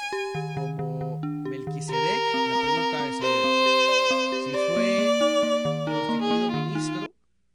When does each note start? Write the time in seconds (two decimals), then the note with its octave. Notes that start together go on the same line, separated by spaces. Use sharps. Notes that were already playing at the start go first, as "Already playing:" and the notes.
Already playing: G#5
0.13 G4
0.35 D#3
0.57 D#3
0.79 D#3
1.01 D#3
1.23 D4
1.45 G4
1.67 D#3
1.89 G4 A#4
2.11 G4
2.34 C4
2.55 C4
2.77 C4
3.00 C4
3.22 G4 C5
3.44 C4
3.66 G4
3.88 D5
4.11 C4
4.32 G4
4.54 G4 D5
4.76 A#3
4.98 A#3
5.21 D#4
5.43 A#3
5.65 D#3
5.87 D#4 A#4
6.09 A#3
6.21 G#4
6.31 A#3
6.53 D#3 F4
6.75 D#4